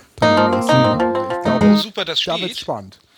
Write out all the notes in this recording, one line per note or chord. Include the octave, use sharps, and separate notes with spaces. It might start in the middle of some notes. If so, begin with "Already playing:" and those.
A#3 D#4
F3
C4
D#4
C4
F3
C4
F3
A3 D#4
G#3 D#4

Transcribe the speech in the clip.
dann im nächsten mhm. Jahr. Weil ich glaube, oh, super, das da wird spannend.